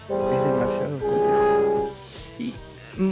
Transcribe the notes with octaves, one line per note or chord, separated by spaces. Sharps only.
E2 G3 G4 G#4 C5
C#2 G3 G#4